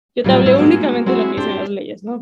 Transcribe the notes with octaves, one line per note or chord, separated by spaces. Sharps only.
A2 F#3 G3 F4
A2 G3 C4 E4
G#3 A#3 F#4
G#3 C4 E4 F#4
C4 D4 G4 C5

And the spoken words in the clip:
Yo te hablé únicamente de lo que dicen las leyes, ¿no?